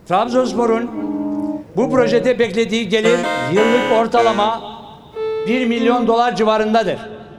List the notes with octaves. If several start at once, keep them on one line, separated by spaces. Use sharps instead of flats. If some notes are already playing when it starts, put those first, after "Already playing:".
F2 C4 F#4
G#3 D4 D#4
D#3 C#5
F3
D#4 C5 D#5 F5
E3 B3 D4 C5
A#2 A#3
A4
C4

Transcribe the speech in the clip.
Trabzonspor'un bu projede beklediği gelir yıllık ortalama 1 milyon dolar civarındadır.